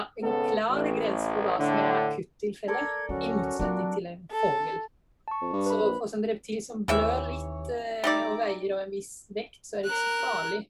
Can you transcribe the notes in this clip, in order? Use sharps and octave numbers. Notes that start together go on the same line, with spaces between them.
G#1 C#3 B3 A4
A1
A2 D3
A4 A#4 D5 G#6
D2 F#3 C#4 F#4
A#2 F#3 C4 D4
A4
A5 C#6
F2
G2
B4 B5
A#1
D#2 C3 E3 C#5 E5
G3 D#4 D5 E5 A#5 D6
A#4 F#6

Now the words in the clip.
en klar grense på hva som er en akuttilfelle, i motsetning til en fugl. Så for en reptil som blør litt og veier og en viss vekt, så er det ikke så farlig.